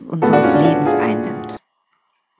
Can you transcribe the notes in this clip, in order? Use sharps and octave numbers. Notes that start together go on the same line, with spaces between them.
A2 G#3 B3 F#4 A4
D4 F#4
C#4 F4
D4
D4 F#4
F4 G#4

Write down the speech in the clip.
unseres Lebens einnimmt.